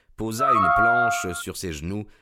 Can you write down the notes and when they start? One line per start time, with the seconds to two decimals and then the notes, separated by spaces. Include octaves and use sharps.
0.40 E5
0.48 D#6
0.55 C#6
0.63 F5